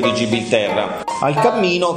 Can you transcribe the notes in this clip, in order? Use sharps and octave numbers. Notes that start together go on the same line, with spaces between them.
B4 C#5 D#5 B5
F#3
A#3 D4 G#4
A#5 C6
A3 D#5 A5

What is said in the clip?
di Gibilterra, al cammino